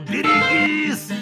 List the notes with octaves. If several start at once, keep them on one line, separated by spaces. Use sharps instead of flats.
A4 F5
C5